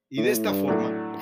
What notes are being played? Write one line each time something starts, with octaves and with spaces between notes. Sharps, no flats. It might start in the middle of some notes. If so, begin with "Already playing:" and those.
A2
B2
A2
G2
A2 F#3 A3 D4